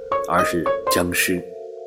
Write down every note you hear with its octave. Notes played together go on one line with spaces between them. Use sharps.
C#5 C#6
D#5 D#6
C#5 C#6
C5 C6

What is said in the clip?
而是僵尸，